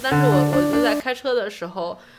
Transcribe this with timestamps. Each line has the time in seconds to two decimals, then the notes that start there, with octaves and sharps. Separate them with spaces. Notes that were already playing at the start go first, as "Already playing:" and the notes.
0.11 D3
0.32 D4
0.53 D4
0.73 D4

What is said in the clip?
但是我我就在开车的时候，